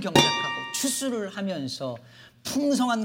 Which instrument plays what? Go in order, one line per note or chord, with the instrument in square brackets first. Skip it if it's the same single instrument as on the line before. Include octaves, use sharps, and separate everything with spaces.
[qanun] A#5 D6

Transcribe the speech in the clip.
경작하고 추수를 하면서 풍성한